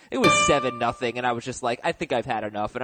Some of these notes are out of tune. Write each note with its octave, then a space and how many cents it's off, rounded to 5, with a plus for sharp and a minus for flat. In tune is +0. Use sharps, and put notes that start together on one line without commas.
D5 +15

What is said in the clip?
It was seven nothing, and I was just like, I think I've had enough, and